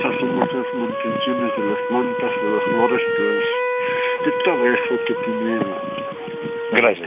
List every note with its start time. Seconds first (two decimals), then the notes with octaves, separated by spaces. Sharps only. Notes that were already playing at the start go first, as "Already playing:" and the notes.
Already playing: B4
0.91 C#5
1.57 B4
2.88 A#4
3.53 B4
4.18 B4
4.84 A#4
5.16 B4
5.49 C#5
6.14 A#4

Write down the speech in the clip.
hacemos las mantenciones de las plantas, de las flores, de, los- de todo eso que tiene Gracias,